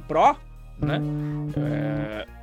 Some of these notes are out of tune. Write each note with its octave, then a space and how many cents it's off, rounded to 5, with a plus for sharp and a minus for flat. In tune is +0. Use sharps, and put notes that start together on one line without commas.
D3 +20
D3 +10